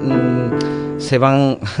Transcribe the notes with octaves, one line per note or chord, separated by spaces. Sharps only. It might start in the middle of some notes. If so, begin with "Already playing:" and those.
Already playing: D3
B3 E4
D3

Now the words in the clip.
Mm, se van,